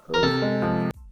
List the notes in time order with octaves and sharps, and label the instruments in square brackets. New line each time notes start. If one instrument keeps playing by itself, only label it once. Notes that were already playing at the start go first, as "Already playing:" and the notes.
[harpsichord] A#4
[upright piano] C3 [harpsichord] A4
[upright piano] G#3
F3